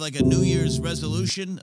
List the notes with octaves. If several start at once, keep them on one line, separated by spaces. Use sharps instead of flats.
D#2 C3 D#3 F#3 C4 F#4
D#2 C#3 A3
A2 F3 A3